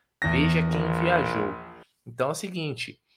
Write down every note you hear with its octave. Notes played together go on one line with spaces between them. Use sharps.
E2 A#6
A#1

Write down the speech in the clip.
Veja quem viajou. Então é o seguinte,